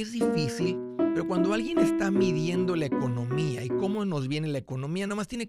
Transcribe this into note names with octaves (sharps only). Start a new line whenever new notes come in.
A#3
B2
E4
E4
E4
B2
B2
B3
F#4
B2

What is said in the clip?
es difícil, pero cuando alguien está midiendo la economía y cómo nos viene la economía, nomás tiene